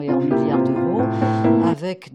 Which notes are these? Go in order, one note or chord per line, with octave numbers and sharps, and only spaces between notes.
C3 F4
A#3 E4 G4
C3 F4
C3 F4
A2
A2
A#3 E4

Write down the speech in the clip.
et en milliards d'euros, avec